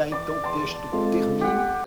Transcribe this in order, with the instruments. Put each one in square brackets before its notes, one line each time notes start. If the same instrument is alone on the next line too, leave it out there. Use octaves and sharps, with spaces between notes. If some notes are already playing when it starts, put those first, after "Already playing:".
[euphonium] E3 [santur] D5 D6
[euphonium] E2 [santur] A5 C6
[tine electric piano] G#3 C4 F4 [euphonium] A4
[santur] G4 F#5